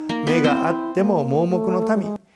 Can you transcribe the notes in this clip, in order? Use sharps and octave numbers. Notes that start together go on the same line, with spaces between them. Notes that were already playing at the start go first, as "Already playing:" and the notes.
Already playing: D#4
A#3 A#4
B3 B4
F4
C4 E4 C5
A#3
A3
G3
G#3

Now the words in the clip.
目があっても盲目の民